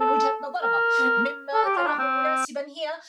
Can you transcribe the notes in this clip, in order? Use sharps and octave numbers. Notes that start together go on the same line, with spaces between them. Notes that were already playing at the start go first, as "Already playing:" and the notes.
Already playing: A4
A#4
A4
G4
F4
D4
C4